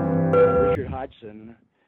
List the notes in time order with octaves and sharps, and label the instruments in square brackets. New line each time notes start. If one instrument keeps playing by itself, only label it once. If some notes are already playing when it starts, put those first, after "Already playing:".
Already playing: [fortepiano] G2 E3 G3 C4
[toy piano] B4